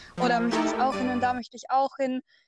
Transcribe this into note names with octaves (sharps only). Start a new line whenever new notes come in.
F3 A#3
A3 D#4 E4 G4 A4 A#4
G2 D5 D#7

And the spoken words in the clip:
oh, da möchte ich auch hin und da möchte ich auch hin.